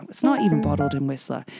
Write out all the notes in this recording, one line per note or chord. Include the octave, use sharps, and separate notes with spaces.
D#4
G#5
A3
F#2
F5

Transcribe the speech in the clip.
It's not even bottled in Whistler.